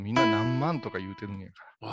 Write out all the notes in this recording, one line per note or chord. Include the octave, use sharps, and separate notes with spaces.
E4